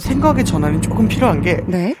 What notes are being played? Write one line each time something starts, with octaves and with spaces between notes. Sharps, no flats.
A1 F#2 A2